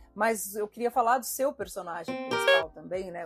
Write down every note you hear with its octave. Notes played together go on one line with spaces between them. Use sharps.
C4
G4 A#4
C#5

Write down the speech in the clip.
Mas eu queria falar do seu personagem principal também, né?